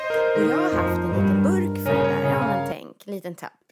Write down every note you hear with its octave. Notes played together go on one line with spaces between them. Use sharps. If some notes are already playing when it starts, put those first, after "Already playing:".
Already playing: C5 D#5
A#4
D#3 A#4
F2 F3
G2 G3
C#3 C#4 A#4
C#5
C#3 C#4
F5